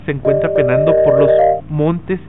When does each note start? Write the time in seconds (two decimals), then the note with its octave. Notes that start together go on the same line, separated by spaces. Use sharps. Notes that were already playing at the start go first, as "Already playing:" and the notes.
0.25 G4 D5 D#5
0.55 G4 D5
0.71 D#5
0.87 G4 A#4 D5 D#5
0.98 D#5
1.08 D5
1.18 G4 A#4 D5
1.28 D#5
1.39 F5